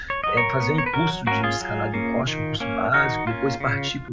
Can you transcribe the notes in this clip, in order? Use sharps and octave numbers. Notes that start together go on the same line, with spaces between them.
C#5
F#3 D#5
A#4 C#5
B3
C#5
B4
F#3 F#4 A#4
A#3 C#4 F#4 A#4
F4 G#4
F#3
A#3 C#4
D#3
A#3 C#4
D#3 D#4 F#4
A#3 C#4 F4
C#3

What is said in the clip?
É, fazer um curso de, de, escalada em rocha, um curso básico, depois partir para